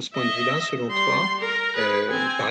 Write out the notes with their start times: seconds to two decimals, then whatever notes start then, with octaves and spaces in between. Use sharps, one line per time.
0.15 D#5 E5
0.88 G3 C6
1.40 A#4
1.75 G#4 B4
2.09 C4 G#5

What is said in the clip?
ce point de vue-là, selon toi? Euh, par